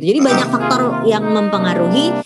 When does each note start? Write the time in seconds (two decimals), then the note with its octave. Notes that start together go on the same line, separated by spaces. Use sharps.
0.28 C3 D#3 A#3 D#4 G4
0.59 F4 G#4
0.90 F4
1.21 D#4
1.52 C3 G3 A#3 D4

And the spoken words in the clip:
Jadi Ah. banyak faktor yang mempengaruhi.